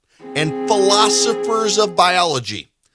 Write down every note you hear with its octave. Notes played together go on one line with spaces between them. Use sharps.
C4 G#4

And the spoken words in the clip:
and philosophers of biology,